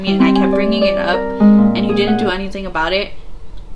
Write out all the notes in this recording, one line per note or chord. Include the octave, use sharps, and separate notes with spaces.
G3
C4
G#5
D5
D5
A#4
G#3
A#2
G#4
F#5